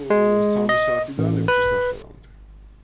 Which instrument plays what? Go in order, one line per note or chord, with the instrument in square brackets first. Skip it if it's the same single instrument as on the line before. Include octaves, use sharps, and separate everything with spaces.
[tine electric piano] G#3
D#5
A1
B4